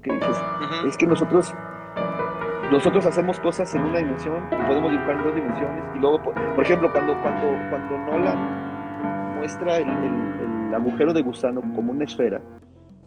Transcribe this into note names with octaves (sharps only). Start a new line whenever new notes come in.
C#5
F#2 E3 D5
F#2 E3
F#2 E3 D5
B4
A#4
G4
F#2 E3
E2 C#3 E3
E4
E2 C#3 E3 F#4
G4
A#4
E2 C#3 E3
E2 C#3 E3 A#4
D5
F#4
G2 D3
G2 D3 D4
C#4
D4
G2 D3
G2 D3 C#4
A#2
A#2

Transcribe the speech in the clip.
Que dices, es que nosotros nosotros hacemos cosas en una dimensión y podemos dibujar en dos dimensiones y luego, por, ejemplo, cuando, cuando, cuando Nolan muestra el, el, agujero de gusano como una esfera,